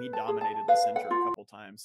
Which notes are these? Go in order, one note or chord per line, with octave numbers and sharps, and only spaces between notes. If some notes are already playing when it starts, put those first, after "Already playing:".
Already playing: B4
A5
G#4
A5
B4 F5
F#5
F4